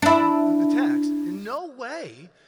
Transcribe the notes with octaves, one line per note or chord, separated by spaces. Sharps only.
D4 E4